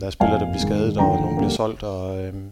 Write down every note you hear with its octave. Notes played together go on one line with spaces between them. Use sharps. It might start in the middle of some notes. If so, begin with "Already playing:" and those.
F2 C3 F3 A#3 F5 G#5
G#2 D#3 G#3
D#2 D3 F3 G5 A#5
D3 G3 A#3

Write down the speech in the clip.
Der er spillere, der bliver skadet, og nogen bliver solgt, og, øh,